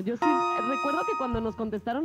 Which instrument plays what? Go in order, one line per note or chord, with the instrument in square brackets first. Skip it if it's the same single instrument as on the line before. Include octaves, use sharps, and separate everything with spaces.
[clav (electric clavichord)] F4 [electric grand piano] A#5 [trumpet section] D#6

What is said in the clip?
Yo sí recuerdo que cuando nos contestaron